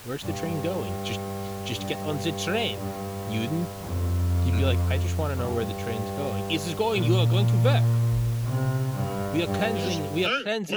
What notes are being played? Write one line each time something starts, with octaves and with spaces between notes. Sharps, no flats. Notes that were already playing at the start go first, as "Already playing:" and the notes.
G2
G2
G2
F2
G2
A#2
C3
G2
G2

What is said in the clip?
Where's the train going? Just just get on the train. Juden. You'd be Hmm. like, I just want to know where the train's going. It is going. You are going to work. We are cleansing. yes, we are work, cleansing.